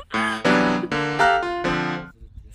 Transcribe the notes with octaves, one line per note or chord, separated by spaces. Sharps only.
A2
C3 E3 F#3 G3 B3 D4
D3 A#3
G4 A4 F5 A#5 F6 F#6
F4
D3 F3 C4